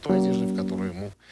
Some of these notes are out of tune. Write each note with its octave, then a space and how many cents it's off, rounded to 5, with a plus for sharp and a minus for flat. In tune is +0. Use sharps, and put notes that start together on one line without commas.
F#3 +40 A#3 +30 C#4 +25